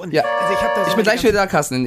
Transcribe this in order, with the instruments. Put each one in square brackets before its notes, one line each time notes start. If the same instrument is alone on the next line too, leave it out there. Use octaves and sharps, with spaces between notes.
[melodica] A#3 C#5 D5